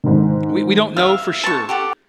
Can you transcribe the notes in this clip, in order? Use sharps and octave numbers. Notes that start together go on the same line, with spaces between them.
G#2 D#3
E5 F5 E6
A5 C#6
G4 A4 F#5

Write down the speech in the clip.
We, we don't know for sure.